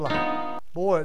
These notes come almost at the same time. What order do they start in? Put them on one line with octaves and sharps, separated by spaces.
F4 D#4 B3